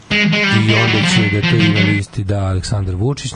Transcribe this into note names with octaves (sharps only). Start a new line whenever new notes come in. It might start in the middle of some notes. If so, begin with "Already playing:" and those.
G#3
G#3
G3
G#3
G3
F#3
G3
F3
F#3
F3
F3
F#3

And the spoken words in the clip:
i onda će da to ime listi da Aleksandar Vučić.